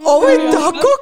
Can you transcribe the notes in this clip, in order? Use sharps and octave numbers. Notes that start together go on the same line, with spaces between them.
D#4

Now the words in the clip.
ovo je Sorry, tako